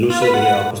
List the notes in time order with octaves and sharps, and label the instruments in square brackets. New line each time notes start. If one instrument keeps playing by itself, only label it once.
[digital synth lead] F4
B4
F#5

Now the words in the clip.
nu sidder vi heroppe hos